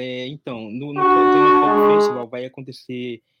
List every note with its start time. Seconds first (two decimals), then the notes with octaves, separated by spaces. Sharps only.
0.98 D4 F#4 C#6
1.66 G#3